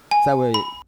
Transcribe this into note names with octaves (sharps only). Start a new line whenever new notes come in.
G#5
B5